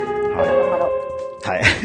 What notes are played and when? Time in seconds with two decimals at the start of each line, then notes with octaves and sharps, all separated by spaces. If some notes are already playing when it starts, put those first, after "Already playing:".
Already playing: G#4
0.39 C#5
0.49 C5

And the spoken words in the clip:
た。はい。頑張ろはい。